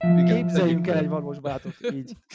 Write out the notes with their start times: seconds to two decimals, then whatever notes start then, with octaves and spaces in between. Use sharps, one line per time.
0.01 F3 E5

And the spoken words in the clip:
igen, Képzeljünk el egy valós barátot, így.